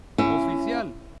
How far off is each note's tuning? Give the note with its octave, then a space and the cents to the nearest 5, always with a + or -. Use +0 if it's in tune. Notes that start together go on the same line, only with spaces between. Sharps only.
C#4 +0 E4 +30 E5 +25